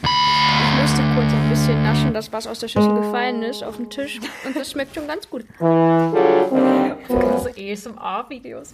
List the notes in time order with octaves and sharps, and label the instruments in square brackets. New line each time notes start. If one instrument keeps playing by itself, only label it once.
[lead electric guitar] D2 B5
[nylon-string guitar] G#3
[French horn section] E3
D3 F#3 G3 F4 G#4 A4
D#2 D3 G3 C4
F#2 F3 B3